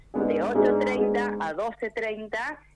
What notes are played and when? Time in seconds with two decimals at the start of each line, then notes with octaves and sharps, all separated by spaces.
0.14 G#2 G#3 B3 D4 G#4
0.55 G#2 G#3 B3 D4 G#4
0.95 G#2 G#3 B3 D4 G#4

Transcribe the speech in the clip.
de 8.30 a 12.30